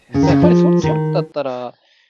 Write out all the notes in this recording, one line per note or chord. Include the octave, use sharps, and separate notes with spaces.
C#3
D#3
C#3
F3
D#3